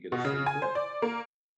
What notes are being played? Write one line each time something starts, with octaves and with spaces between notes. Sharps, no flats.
B2
C#3
G#5
C5
D5
A#3